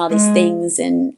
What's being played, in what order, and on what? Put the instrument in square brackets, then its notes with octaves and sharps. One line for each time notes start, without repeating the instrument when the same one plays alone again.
[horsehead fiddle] G#3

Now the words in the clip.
all these things. And,